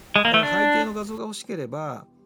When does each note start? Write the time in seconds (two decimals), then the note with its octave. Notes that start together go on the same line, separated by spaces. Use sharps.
0.16 G#3
0.25 A#3
0.34 A3
0.43 D4